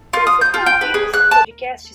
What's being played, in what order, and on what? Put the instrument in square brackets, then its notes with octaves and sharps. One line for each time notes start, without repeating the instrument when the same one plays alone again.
[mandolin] F4
D#6
G6
F4
G5
B4
G#4
F#6
A5